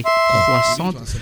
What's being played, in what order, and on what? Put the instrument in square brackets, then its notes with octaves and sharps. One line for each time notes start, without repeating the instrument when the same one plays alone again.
[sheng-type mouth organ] E5 C6